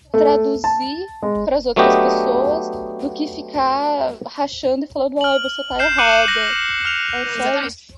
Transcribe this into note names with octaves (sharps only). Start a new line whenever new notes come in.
A3
A5
G#3
F#3 A3 B3 D4 G4 D#5
F6 F#7
F6 G6 C7 E7
D6 F#6 C#7 D#7 E7 F#7
A#6 F#7
F6 F7